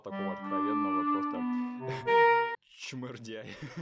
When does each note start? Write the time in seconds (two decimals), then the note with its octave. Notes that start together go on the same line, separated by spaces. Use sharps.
0.10 G3
0.41 D4
1.30 B3
1.78 C3
2.07 A#4